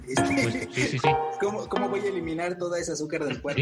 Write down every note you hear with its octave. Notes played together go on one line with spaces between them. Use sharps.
C#4 F4
A#4 G5
B3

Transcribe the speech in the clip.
Por este, supuesto, sí, sí, sí. ¿Cómo, ¿Cómo, voy a eliminar toda esa azúcar del cuerpo?